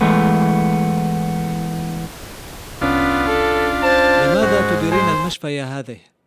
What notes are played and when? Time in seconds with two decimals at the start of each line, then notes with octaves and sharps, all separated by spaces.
0.01 E3 G#3 A3 B3
2.81 C2 B3 C#4 D4 F4 B6
3.27 A4
3.82 C5 A5
4.42 G#2 F#4
4.92 C5 G#5